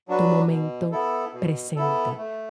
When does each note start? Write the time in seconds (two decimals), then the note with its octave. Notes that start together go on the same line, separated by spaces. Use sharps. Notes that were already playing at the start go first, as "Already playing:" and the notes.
0.08 F#3 D4 F#4 B4
0.50 B2
0.92 B3 E4 A4
1.34 B2
1.76 B3 E4 A4
2.17 A3